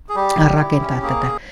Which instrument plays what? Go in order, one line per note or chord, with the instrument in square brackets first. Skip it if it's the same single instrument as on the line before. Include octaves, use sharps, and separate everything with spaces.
[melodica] G#4
G3 G4
G3
E4
C#4
A#3 G#4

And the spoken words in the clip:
rakentaa tätä,